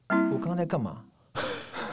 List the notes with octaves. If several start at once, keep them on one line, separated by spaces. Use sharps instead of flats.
G3 A#3 C4 E4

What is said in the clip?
我刚刚在干嘛？